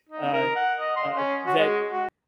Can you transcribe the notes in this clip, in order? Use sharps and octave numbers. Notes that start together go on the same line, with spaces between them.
D#4
A#4
F#5
D#5
C6
C#4
F#4
G#3
F#4